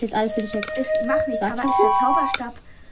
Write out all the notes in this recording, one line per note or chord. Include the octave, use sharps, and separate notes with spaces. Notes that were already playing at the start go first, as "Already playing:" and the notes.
D#5
G5 B5 C#6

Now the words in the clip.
jetzt alles für dich. Ist, macht nichts, aber ist der Zauberstab,